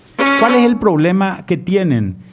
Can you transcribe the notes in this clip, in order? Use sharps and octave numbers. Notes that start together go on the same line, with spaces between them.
C#4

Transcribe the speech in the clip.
¿Cuál es el problema que tienen?